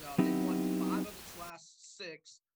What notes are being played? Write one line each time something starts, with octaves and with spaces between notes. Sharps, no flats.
F#3 B3 C4 D#4 E4 G4